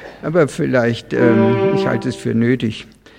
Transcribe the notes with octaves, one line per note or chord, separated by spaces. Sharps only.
G3 E4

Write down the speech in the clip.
aber vielleicht, ähm, ich halte es für nötig.